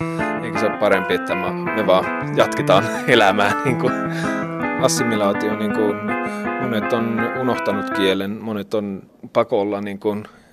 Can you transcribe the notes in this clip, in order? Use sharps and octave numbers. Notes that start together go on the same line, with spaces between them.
E3
A3 D4 F4 G#4
E3
A3 D4 F4 G#4
C4
F4 B4
C4
F4 B4
F3
B3 E4 G#4 C5
F3
B3 E4 G#4 C5
D3
A3 E4 B4
D3
A3 E4 B4
B3
D4 A4
B3
D4 A4
E3
G#3 C4 E4
E3
G#3 C4 E4
E3
B3 D4 G#4
E3
B3 D4 G#4
G#3
B3 D4
G#3
B3
D4
G#3
B3 F4 G#4 C5
G#3
B3 F4 G#4 C5
G#3
C4 F4 G#4 C5
G#3
C4 F4 G#4 C5
C4
E4 B4
C4
E4 B4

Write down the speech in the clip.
eikö se ole parempi, että me vaan jatketaan elämää niin kuin assimilaatio, niin kuin monet on unohtanut kielen, monet on pakolla, niin kuin